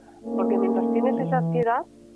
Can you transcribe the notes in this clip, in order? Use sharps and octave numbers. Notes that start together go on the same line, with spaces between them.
A3 A#3 C#4 D#4
E3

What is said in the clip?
porque mientras tienes esa ansiedad,